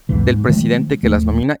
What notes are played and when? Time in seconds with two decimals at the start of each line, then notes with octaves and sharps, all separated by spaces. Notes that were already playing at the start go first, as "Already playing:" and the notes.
0.09 B1 E2 G#2 E3
0.26 G#2
0.49 D#3 F3 G#3 A3
1.03 D#1 F3 A3